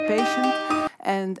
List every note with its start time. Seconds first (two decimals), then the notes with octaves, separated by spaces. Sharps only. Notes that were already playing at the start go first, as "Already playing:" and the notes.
Already playing: D#4 D#5
0.18 G4
0.43 G4
0.70 D#4 D#6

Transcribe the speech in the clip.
patient, and